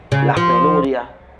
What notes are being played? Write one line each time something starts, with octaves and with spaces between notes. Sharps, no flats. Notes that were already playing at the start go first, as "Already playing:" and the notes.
C#3
F3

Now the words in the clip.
Las penurias,